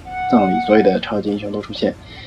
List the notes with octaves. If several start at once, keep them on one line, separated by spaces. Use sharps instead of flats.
F#5